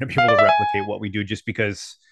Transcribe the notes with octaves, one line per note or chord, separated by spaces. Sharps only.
F5
D5
E5
G#5